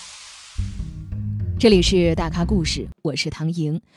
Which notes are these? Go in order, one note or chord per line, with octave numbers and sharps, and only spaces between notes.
G2
D#3
G#2
F2
C#3
A1
F3
E2
E3
C2
D1
F#3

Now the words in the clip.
这里是大咖故事，我是唐莹，